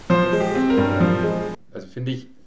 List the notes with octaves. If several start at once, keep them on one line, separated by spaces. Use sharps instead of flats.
F3 C5
G#3
G4
C4
A#4
G2
F3 C5
G#3